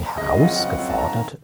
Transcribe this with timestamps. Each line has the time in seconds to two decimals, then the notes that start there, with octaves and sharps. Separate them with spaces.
0.17 C#3 D#5
0.31 D#5
0.36 F#3 C4 F4
0.44 F#5
0.57 C#3 F#5
0.78 F#3 C4 F4
0.89 A5
0.98 D#3 A#5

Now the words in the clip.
herausgefordert